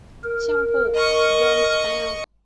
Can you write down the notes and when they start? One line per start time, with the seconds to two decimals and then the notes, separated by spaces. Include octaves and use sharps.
0.24 A#4
0.94 D#5 C#6